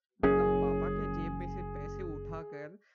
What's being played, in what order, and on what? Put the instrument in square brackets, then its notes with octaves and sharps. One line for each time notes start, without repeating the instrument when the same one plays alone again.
[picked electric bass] F#1 F#2 C#4 [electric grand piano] G#4